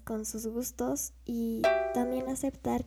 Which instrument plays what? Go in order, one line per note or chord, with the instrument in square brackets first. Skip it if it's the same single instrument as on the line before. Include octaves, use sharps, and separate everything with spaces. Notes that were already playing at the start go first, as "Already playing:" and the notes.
[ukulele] F#4 G4 E5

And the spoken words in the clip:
con sus gustos y también aceptar